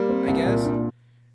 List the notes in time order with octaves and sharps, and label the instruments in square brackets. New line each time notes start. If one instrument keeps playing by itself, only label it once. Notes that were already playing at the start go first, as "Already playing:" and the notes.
Already playing: [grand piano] G3 A#3
[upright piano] C4
C2
A#2
D4